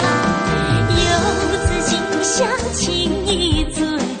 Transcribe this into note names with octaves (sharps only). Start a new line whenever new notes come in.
D4 E4 G5